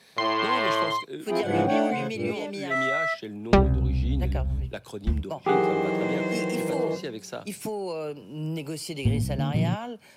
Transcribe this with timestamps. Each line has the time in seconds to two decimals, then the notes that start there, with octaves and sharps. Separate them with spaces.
0.18 A2 C6
1.29 C4 E4 F4 G#4 G5
1.42 G#2 C#3 E3 F3 G#3 F#5
1.67 A3 D4 C#5 F#5 G5
1.91 C#3 C5 F#5
2.12 G2 A#2
2.36 D4
2.70 E5
3.53 E1 C2 G3
5.07 D2
5.46 D#3 E3 F#3 G4 G#4 C5 F#5
9.05 G#1 A2 A#3 B3
9.22 C2
9.38 D3 A#3
9.54 A#2 D3 F3 F#3